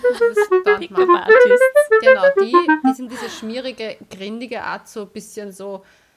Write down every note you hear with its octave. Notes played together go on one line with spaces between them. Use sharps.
B4
A#4
G#4
F#4
G#4
F#4
F4
A4
C5
B4
B4
C5
D5
A4
C5
C#5
G4
F4
D#4
C4